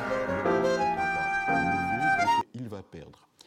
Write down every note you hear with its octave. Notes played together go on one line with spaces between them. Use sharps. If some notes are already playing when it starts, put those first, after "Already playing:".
Already playing: C2 A#2 G#3 C4
C5
C#5
F3 A#3 E4 G4 C5
C5
G#5
G5
C#3 F3 A#3 F4
G5
F5
A#5